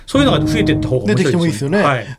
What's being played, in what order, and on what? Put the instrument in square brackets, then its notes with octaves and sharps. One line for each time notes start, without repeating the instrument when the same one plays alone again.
[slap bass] G#1 D2 [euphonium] D#4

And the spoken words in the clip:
そういうのが増えていった方が出て面白いきてもいいですよね、はい。